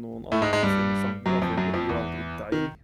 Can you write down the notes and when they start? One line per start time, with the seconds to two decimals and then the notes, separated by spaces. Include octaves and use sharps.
0.32 A2 A3
0.42 G#2 G#3
0.53 G#2 G#3
0.63 G2 G3
1.26 F#2 F#3
1.42 F2 F3
1.57 F#2 F#3
1.74 F2 F3
1.89 E2 E3
2.52 D#3